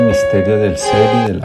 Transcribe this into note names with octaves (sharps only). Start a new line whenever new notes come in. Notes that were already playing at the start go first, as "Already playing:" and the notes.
Already playing: C#5
C#5
G#4 C5 G5